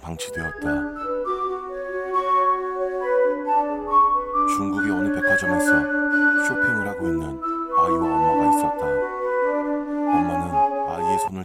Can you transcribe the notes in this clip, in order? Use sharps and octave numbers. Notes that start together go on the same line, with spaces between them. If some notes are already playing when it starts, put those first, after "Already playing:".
B4
G#4 G#6
D4
F#6
D4
E6
B4
F#4 D6
F#4
C#5
F#4
F#4 C#6
C#5
F#4
C#5
B4 B5
D4
D4 A5
G#4
D4 C#6
B4
D4 D6
D4
D4 F#6
C#5
C#5 G#6
D4
C#5 F#6
D4
D4 F#6
D4
B4
B4
E4
E4
E4 E6
B4
C#6
E4
A5
B4
D4
D4
B4
F#4
B4
D4
D4
D4
C#4 G#5
C#5
G#4 G#5
C#5
G#4 A5